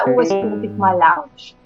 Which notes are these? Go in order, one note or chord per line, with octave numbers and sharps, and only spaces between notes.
C3
E3
G3
G#2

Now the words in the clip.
always called it my lounge.